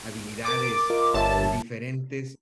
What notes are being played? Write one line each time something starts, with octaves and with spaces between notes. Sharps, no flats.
A#4 D6 A6
F4 A#4 D#5
G1 A#4 C#5 E5 A5